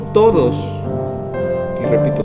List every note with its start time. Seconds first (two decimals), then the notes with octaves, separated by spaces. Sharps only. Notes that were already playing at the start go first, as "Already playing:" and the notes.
Already playing: G2 D3 G#3 A#4
0.32 G2 D3 G#3
0.83 F2 C3 G3
1.33 F2 C3 G3 C5
1.84 D2 D3 F3 D5